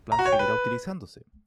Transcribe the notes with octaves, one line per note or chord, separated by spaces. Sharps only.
A#5
F#4
C#5
G5
B4